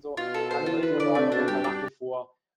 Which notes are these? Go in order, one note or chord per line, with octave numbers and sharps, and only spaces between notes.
B2 F4
A4
C5
E3 F4
B4
D3
D5
C3 A3
B2 D4
G2 G4
D4